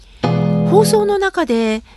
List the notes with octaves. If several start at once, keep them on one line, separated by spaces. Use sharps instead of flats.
B2 E3 G#3 B3 F4 G#4 D5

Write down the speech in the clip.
放送の中で、